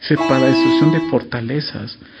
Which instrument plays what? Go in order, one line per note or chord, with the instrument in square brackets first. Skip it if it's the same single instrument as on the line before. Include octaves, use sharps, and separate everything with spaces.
[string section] E4 [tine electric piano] G#5 C#6